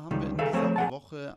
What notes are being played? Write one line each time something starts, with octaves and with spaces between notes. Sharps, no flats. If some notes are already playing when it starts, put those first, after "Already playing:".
C#2 D#3 G3
G#4 A4 E5 F5
F3 A3 C4 C5 C#5
G#4 F#5 A5